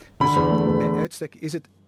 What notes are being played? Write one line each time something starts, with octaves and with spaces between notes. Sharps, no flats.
D3 B5
E2
A3
E2